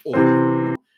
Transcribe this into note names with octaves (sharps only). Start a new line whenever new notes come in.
C3 E3 C4